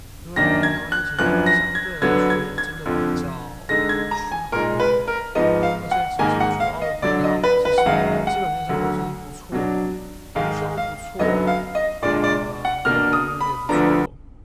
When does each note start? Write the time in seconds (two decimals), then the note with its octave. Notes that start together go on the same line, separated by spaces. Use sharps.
0.36 F#2 D#3 A#3 D4 A#6
0.63 G#6
0.92 F#6
1.19 F#2 F3 B3 D4 F#6
1.46 A#6
1.75 G#6
2.02 D3 F#3 B3 D4 G#6
2.30 G#6
2.58 G#6
2.86 F2 D3 F3
3.69 D3 G#3 D#4 A#6
3.89 G#6
4.11 A#5
4.32 G#5
4.52 A#2 G#3 D#4 A#4
4.80 B4
5.08 A#4
5.35 G#2 F3 B3 D#4 D#5
5.63 F5
5.91 F#5
6.19 G#2 D#3 A#3 G#5
6.40 F#5
6.60 F5
6.82 D#5
7.02 D3 F#3 D4 D5
7.24 D#5
7.44 B4
7.65 B4
7.78 F#5
7.86 F#2 D#3 G#3 D#4 F5
8.27 F#5
8.69 D2 D3 F#3
9.52 B2 F#3 D4
10.35 G#2 D#3 G#3 D#4 F5
10.77 F5
11.19 F#2 D3 F#3 B3 D#4 D#5
11.47 F5
11.75 D#5
12.02 A#2 G#3 D4 D5
12.24 D5
12.65 F#5
12.85 B2 A#3 D4 F6
13.13 D#6
13.41 B5
13.69 D2 D3 F3 B3 D4 A#5